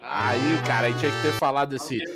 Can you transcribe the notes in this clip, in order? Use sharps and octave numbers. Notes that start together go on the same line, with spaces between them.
G#2 G4 A4
A#2
C3
B2
F#4 G#4
A2 G4 A4
A#2
A2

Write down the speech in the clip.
Ah, aí, cara, aí tinha que ter falado desse.